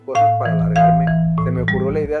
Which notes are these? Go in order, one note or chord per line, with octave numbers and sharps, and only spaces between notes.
A2 F5
E3
E3 F5
E3
A2
G3